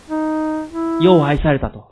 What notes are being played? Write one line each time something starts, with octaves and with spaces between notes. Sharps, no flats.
D#4
E4